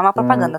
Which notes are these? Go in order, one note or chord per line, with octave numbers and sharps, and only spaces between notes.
B2